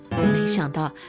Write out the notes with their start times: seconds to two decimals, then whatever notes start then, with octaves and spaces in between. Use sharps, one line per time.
0.11 A#2
0.17 E3
0.23 G#3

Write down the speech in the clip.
没想到，